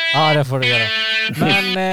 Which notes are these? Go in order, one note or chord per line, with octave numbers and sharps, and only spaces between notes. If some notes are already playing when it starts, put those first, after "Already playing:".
Already playing: E4
B3
A3
B3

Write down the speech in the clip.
Ja, det får du göra. Men